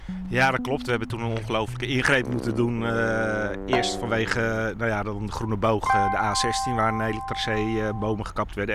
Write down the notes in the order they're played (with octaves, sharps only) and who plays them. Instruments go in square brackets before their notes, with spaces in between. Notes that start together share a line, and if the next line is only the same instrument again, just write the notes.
[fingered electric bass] F#3
B3
A2
B2
[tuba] C2
G2
[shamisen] F#3 F5
[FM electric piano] G5 C6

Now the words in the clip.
Ja, dat klopt. We hebben toen een ongelooflijke ingreep moeten doen. eh, eerst vanwege nou ja, dan de Groene Boog, eh, de A16, waar een hele tracé eh, bomen gekapt werden.